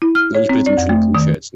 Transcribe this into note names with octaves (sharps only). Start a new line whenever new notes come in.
E4
F6
C#5
C4
D5
F2
A3
D#3